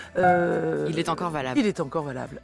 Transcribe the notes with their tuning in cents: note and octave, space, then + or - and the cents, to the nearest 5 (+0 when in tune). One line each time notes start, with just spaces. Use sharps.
F#5 -45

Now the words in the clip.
Euh, il est encore valable. Il est encore valable.